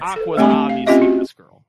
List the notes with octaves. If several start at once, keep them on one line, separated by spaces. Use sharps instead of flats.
A4
A3 C4 D4 G4 G#5
F5
C4 C#4 F4 G4 D#5 E5
F#4